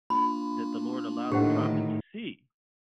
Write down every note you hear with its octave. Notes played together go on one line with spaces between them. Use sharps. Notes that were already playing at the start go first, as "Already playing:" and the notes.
A#3 D4 F4 B5
A2 D3 D#3 G4 C5 F#5